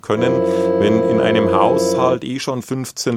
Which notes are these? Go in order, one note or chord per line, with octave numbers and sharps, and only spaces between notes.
F#2 F3 E4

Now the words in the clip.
können. Wenn in einem Haushalt eh schon 15